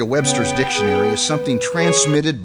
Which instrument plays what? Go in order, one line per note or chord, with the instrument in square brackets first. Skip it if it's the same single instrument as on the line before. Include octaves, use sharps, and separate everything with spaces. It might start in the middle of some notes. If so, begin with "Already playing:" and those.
[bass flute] C#3 [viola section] B3 G5
[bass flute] G#4
B4
[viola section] G#4 C#5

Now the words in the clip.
to Webster's dictionary, is something transmitted